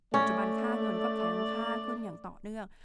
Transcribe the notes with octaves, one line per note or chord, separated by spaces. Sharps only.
A3 C#4 D5